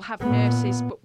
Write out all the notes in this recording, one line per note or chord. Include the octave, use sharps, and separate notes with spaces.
A#2 B3